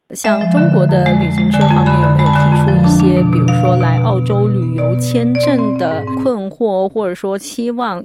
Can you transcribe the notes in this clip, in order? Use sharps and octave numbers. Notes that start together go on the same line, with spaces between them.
G#3 E5
F3
D3
D3
F2
G#3
G#3
G#3
D3 G#5
A5
F2 G#5
D3 B5
D3
G#3 B5
A5
D3 G#5
A5
F2
F3
D4 A5
D4
B2
B2
B2 F5
B2
B2
B2
B3
B2
B2
B3
B2 D5
B3
B2
B2
D5
C4 C5
C4
C4
G#2
C4